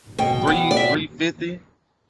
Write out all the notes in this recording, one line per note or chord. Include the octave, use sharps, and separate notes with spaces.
B2 G5
E2 F#5
D5
E5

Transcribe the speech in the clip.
three three fifty.